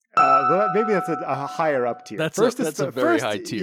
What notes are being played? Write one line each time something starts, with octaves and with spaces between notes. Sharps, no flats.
F#5 D#6 E6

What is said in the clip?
Uh, well, maybe that's a, a higher up tier. That's a- first, is that's a the- very first high tier.